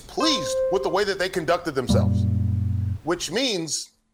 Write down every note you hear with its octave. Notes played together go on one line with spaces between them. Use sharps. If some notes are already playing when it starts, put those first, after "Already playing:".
C5
F#2 A#2 G3 A#3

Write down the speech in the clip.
pleased with the way that they conducted themselves, which means